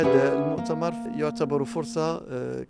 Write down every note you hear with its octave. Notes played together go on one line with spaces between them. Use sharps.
C#4 G4 G#4 B4 E5 F#5
A#3